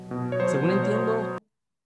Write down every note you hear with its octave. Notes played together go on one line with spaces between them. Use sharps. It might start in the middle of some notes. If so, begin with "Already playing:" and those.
Already playing: B2 F#3
B2
C#5
F#3 C5
B2 C5
C#5
F#3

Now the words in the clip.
según entiendo,